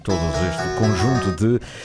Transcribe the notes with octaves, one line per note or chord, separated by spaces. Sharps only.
E3 E4
E3 A#4
F#2 F#4
F#2 E4
F#4
F#2
D#4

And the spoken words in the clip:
todo este conjunto de,